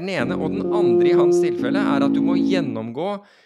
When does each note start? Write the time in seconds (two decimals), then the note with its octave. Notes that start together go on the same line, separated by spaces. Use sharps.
0.19 F#1
0.64 F3
1.58 A1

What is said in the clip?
den ene. Og den andre i hans tilfelle er at du må gjennomgå